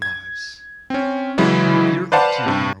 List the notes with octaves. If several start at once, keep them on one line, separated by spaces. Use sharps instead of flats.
G#6
C4 C#4
C#3 E3 F#3 G#3 E4
B4 C5 D5 F5 F#5 A5
G2 C3